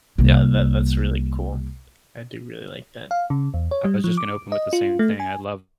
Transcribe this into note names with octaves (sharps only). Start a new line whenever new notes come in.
C2 A#3
F5
C#3
E2
C#5
G3
F3
D6
D#5
F4
A3
G#5